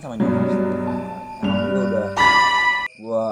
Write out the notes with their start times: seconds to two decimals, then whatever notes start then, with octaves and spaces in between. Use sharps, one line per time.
0.20 G2 B2 F#3
0.87 A5
1.43 G2 F7
2.17 B5 D6 A6